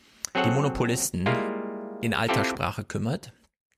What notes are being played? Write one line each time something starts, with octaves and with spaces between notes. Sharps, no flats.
F#3 C4 G#4 A4 C#5 F#5
G3 G#3 A#3 E4 F4
C4 E4 F4 G4 A4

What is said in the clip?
die Monopolisten in alter Sprache kümmert.